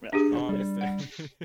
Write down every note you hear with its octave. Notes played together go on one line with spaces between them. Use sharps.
D4 G4 G#4
G3
F#5